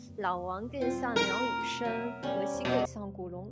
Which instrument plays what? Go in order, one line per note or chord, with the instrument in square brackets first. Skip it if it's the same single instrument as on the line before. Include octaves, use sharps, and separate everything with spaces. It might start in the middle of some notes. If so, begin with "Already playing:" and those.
[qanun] C4 F4
[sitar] A#4
[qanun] A#5
F#3 E5 G#5
G3 C#4
[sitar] B2